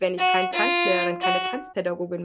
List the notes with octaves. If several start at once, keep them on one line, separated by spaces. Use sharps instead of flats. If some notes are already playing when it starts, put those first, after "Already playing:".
F#4
F4
F#4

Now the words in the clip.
wenn ich keine Tanzlehrerin, keine Tanzpädagogin